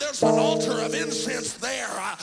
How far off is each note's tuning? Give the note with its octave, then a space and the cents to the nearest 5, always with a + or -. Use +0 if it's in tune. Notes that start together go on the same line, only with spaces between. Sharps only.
D#3 +0 A3 +0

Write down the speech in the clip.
there's an altar of incense there.